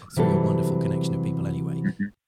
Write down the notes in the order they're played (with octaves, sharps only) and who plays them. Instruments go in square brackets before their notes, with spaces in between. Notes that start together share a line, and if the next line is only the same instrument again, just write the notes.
[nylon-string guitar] C3 E3 F#3 G3 A4